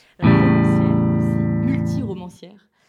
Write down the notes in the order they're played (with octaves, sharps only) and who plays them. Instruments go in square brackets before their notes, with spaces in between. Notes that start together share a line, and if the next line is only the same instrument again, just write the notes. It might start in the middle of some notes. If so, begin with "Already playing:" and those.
[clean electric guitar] E2 A2 C#3 G3